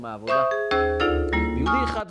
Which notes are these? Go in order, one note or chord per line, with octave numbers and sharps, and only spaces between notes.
C5 E5 C#6 D#6 G6
G#4
D#2 C#4 G#4 C5 E6
D2 D#4 F4 A4 D5 E6
G3 A#3 E4
G#5 C#6 D#6 F6